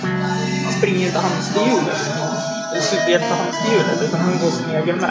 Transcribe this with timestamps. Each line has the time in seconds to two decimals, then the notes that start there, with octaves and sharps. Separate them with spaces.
0.03 C#2 F#3
2.75 D#5
2.96 D#5
3.22 A#3
3.53 B5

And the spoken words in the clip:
springer inte hamsterhjulet. Superhjälte-hamsterhjulet. Utan han går sin egen väg.